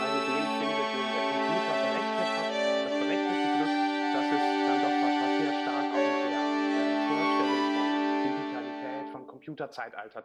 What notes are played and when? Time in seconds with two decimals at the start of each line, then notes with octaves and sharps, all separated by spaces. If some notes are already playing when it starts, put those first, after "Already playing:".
Already playing: A3 C#4 G4 E6
0.64 C#6
1.39 E5
2.15 E5
2.53 D5
2.90 D4 G4 D5
3.28 F#5
3.66 G5
4.04 F#5
5.93 A3 D4 G4 C#5
6.31 D5
6.69 E5
7.07 C#6
7.44 B5